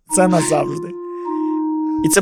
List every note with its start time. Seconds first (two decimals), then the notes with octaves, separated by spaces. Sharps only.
0.11 D#4
0.39 F4
1.26 D#4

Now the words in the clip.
Це назавжди. І це